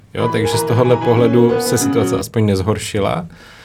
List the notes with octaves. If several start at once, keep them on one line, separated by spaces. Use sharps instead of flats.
E3 B5
A#3
G#5
E3 A#5
E3
E3 G#5
A#5
E3 G#5
C#4
A#3
B3
B3
C#3
F#3